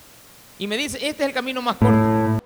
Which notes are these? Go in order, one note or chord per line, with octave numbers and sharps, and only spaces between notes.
A2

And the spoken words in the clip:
Y me dice, este es el camino más corto.